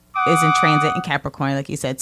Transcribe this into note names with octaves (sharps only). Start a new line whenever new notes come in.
F#5 D6 D#6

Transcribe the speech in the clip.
is in transit in Capricorn, like you said.